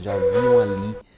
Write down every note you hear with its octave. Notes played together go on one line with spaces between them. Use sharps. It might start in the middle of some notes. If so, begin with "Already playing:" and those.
C#5
B4
B4